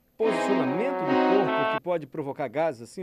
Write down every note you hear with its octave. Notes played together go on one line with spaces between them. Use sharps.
E3 C4 D#4 G#4
F#3
C4 D#4 F#4
A3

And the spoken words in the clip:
posicionamento do corpo que pode provocar gases assim?